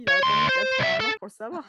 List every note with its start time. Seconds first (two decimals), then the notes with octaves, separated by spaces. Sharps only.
0.08 C#5
0.23 D2 C6
0.49 C5
0.80 C2 E5
1.00 A4